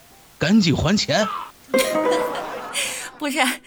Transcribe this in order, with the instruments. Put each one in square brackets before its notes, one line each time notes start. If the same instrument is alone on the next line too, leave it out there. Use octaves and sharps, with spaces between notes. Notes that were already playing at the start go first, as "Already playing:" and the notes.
[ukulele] C5
D#5
D#4
B4